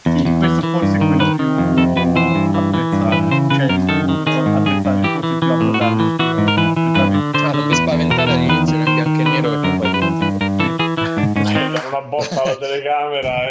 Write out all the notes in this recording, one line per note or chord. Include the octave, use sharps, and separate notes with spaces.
E2
E2
E3
E3
G2
D#3
D#3 B4
D#3
F2
F2 A4
F2 B4
E3 C5
G2
E3
E3
G2
E3 B4
C#3 C5
C#3 B4
F#2 A#4
D#3 A4
D#3
D#3 G#4
G#2
G2 G#4
G2
E3 G4
E3
E3
A2
F#4
A2 F4
E3
E3 F#4
G#2
A#4
E3 B4
E3
G2 B4
D3
D3 C5
D3
E2 B4
E2
B2 A#4
A4
E2 A#4
D#3 B4
D#3
D#3 C5
D#3
D3 B4
D3
F#2 A#4
F#2 A#4
B4
E3 C5
G2 B4
G2 A#4
E3 A4
E3 G#4
E3 E4
G#2 D4
G#2 C#4
D#3 C4